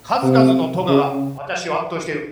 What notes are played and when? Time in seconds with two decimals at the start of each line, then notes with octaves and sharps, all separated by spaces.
0.23 C3
0.89 C#3